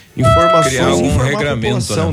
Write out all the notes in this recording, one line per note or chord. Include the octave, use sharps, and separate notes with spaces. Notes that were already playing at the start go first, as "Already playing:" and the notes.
E5
F2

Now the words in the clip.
informações Criar algum regramento, né?